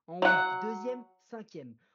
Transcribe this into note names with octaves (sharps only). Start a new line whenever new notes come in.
F#3 F#5